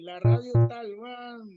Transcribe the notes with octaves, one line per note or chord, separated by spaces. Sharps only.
A#2
A#2